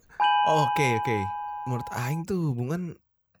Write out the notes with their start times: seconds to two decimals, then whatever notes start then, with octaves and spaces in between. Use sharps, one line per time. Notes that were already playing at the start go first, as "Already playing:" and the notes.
0.20 G#5 B5 G6 D#7 F#7